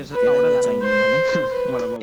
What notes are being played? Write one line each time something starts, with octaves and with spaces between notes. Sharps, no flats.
B4
C5
B4